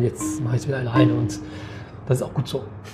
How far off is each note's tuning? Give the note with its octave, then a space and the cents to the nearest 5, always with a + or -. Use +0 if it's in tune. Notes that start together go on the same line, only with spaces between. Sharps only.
D#4 -10
D#4 -35